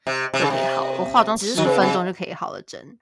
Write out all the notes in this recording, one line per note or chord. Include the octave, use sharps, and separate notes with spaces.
C3
C3
C#3
C3
D#3
C#3
C#3